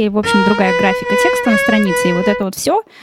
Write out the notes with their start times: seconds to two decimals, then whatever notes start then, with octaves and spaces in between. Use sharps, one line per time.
0.24 A#4
0.65 B4
1.07 B4
1.48 C#5
1.89 B4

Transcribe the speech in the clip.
и, в общем, другая графика текста на странице. И вот это вот все,